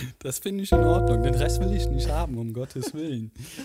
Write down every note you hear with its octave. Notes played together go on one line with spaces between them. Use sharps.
A1 F4 B4 F5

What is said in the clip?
Das finde ich in Ordnung. Den Rest will ich nicht haben, um Gottes Willen.